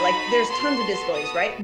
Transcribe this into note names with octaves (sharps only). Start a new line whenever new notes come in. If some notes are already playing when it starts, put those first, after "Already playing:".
Already playing: D#4 F#4 A4 B5
B3 F#4 A4 C6
D#6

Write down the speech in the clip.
Like there's tons of disabilities, right?